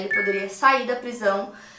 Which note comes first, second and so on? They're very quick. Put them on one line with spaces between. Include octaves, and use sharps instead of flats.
A6 C#7 G#6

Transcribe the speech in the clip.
Ele poderia sair da prisão